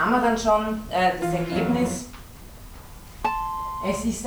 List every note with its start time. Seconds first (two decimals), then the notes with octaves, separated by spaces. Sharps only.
1.22 E3 F4
1.52 F2 F#3
3.24 A5 C6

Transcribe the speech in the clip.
haben wir dann schon äh, das Ergebnis. Es ist